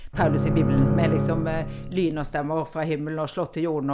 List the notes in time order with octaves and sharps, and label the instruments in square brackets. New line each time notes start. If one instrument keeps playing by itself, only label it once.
[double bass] G#1 C#3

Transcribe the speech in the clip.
Paulus i Bibelen, med liksom eh, lyn og stemmer fra himmelen og slått til jorden